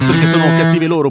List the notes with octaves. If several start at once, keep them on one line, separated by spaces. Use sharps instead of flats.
C3
E3
E3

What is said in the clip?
perché sono cattive loro,